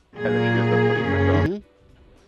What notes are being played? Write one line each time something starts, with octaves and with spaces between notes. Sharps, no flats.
A#2 F#3 A#3 G#4
F#2 C#3 F3 A#3 C#4